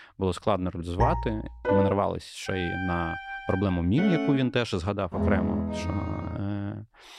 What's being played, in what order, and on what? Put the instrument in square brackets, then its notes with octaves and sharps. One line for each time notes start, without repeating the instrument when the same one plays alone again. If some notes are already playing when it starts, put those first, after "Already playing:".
[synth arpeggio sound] A#1 G#5 A#5
[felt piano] D4 B4
[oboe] G5
[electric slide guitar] A3 [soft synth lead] C#4 [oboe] F#5
[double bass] E2 G#3
F2 D#4